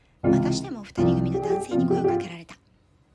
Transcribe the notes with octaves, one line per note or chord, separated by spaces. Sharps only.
C#2 C3 E3 F4
C2 C3 F3 F4
G4
G#4
G4
E2 C3 F3 F4
G4
G4
F4